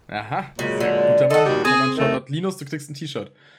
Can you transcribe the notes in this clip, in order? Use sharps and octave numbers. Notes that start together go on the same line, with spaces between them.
A#2 C#3 F#3 G#3
D3
A4 D#5 F#5
D#2 G3 F#4
C4 G#4
E2 D#3 A3